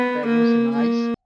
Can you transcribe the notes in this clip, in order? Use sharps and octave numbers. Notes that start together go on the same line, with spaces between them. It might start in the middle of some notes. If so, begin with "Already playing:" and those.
Already playing: B3
A#3
A#3